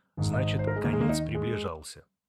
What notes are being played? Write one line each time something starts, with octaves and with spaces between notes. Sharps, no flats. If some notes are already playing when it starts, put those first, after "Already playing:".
G#1 G#2 D#3
D#5
C5
A#4
G#3
D#2 D#3 A#3
G#3
A#3
D#4
G#3